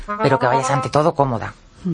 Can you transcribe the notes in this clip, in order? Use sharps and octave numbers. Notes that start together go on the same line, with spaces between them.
G#3
A3
A#3
B3
A#3
C4
C#4
C4